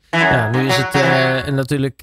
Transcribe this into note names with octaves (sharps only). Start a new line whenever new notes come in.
E3
F#2
G#2
F#3
F#3
E3
F#3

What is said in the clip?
Ja, nu is het uh, natuurlijk.